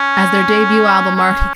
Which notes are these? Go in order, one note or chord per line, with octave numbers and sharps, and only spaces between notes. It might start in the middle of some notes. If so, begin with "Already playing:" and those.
Already playing: C#4
C#4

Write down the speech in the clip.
as their debut album already